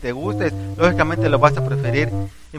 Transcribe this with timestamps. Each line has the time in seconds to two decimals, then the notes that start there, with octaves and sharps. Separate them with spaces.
0.23 G#2
0.50 G2
0.76 G#2
0.89 G2
1.03 G#2
1.16 A2
1.30 A#2
1.43 C#3
1.56 C3
1.69 C#3
1.84 A#2
1.96 A#2
2.10 G2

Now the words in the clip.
te guste, lógicamente lo vas a preferir. Y